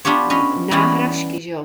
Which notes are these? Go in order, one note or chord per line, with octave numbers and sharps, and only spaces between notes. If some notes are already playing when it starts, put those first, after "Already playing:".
B3 D4 F4 G4 C#5
C#4 B4 D#5
E3 G3 B3 C#4